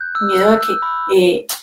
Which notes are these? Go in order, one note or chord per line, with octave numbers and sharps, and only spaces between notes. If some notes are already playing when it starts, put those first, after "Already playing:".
Already playing: F#6 G6
E6
G6
E6
B5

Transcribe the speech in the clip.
miedo a que eh,